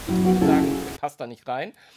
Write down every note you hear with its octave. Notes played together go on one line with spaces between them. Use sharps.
F#3 E4
B3 F#4
C#3 E4 A4